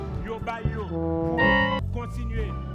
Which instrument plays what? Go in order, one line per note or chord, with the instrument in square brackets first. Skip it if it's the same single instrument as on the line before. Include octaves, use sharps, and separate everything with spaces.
[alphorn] E3
[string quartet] G3 C5 [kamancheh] C#4 B5 [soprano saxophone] A#5